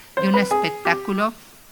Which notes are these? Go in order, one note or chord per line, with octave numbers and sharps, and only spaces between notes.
C5
B4
G#4
G4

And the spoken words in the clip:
de un espectáculo,